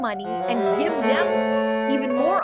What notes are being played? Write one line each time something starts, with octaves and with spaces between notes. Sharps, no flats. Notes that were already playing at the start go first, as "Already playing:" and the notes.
Already playing: F5 F#5
F3 F#5
F#3 F5
G3 E5
E5
G#3 D#5
A#3 C#5
A3
G#3 C#5
C5
A3
C#5
C#5
B3 D5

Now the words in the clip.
money and give them even more